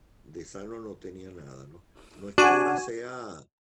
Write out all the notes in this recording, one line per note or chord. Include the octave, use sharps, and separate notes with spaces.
D4 F#4 G#5